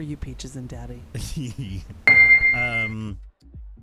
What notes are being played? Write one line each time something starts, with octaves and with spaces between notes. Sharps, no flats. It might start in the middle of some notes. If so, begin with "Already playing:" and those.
C7